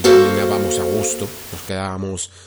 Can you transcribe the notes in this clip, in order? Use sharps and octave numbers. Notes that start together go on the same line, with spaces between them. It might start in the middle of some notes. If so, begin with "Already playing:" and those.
A#3 F#4 A4 C5 F5